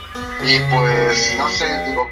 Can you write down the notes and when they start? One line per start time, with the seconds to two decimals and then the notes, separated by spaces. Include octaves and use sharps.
0.15 B3
0.40 C#3
0.52 C#3
0.91 C2
1.10 A#2
1.30 F#3
1.62 F2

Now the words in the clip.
y pues, no sé, digo,